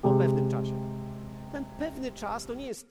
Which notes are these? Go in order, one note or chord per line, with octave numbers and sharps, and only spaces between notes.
C3 G#3 G4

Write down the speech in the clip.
po pewnym czasie. Ten pewny czas to nie jest